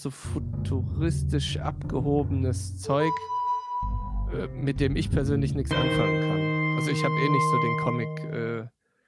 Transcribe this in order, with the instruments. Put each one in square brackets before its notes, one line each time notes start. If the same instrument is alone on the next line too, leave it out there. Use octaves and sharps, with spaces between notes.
[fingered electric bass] F1 A#2
F#2 A#2 D3 G#3
D#2 C#3 F#3
F1 D3
D#1 A1 E3 D4
F#2 A#2 C#4
[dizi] A4
B5
B5
[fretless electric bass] G1
G1
C3
F#1
G2
E2
A2
C#2
[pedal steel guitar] D#3 C5 [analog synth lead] C6